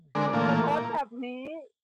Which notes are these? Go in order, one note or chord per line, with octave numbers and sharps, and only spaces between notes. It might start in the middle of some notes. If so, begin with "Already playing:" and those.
D3 G#3 C4 D4 A#4
A#2 E3 A3 A#3 F4
A#3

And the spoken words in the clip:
เจอคอร์สแบบนี้